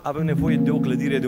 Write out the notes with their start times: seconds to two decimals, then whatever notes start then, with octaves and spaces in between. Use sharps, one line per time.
0.18 E3
0.28 C#3
0.38 C#4
0.48 A#3
0.58 C4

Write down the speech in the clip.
avem nevoie de o clădire de